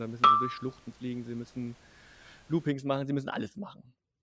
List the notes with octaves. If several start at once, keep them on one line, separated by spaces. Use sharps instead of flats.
D6 E6